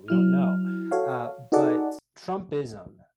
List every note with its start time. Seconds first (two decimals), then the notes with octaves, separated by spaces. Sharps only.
0.08 F#3 E4 F6
0.91 F#4 A4 C#5 F5
1.52 D#4 F#4 G#4 A4 D5 F#5